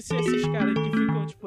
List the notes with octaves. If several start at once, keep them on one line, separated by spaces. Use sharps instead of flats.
E3 A4
G#4
B3 F#4
G#4
D#3
A3 C#4
D#3 A4
A3 C#4
D#3